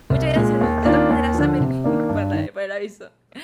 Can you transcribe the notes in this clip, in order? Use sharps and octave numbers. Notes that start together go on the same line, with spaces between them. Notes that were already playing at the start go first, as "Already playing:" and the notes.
C2
A#2 G#3
D#2
D#3 A#3 D4 F4
D#2
D3 F3
C3
D#3 A#3 D4
G2
D#3